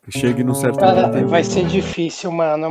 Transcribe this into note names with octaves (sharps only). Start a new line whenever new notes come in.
C#3
C#3
D5
A#2 A4 C#5
G3
E2